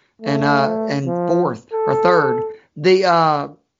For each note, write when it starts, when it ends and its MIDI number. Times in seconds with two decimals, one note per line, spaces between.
0.22 0.99 57
1.06 1.49 53
1.73 2.53 69